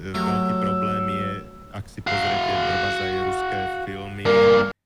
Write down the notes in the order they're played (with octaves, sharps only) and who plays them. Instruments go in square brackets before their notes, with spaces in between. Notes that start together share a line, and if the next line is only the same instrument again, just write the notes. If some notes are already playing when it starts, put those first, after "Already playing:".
[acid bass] F#3 [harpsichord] A3 G4 A#4 [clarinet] E6
[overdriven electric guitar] F#4 F5
[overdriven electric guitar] G2 A#3 [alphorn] A#4